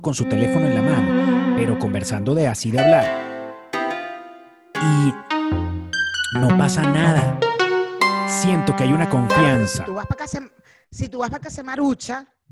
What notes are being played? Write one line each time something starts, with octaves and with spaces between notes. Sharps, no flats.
F#3 C4
D5 E5 F#5
A2 C4 G4
B3 C4 E4 G4
F4
G#3 C#4 G4
D#4
F2
G6
F#6
B2
F#3
C#4
D#3
C3
A#4
F#4
G3 C6
C5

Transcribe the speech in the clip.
con su teléfono en la mano, pero conversando de así de hablar. Y no pasa nada. Siento que hay una Claro, confianza. si tú vas para casa, si tú vas para casa Marucha,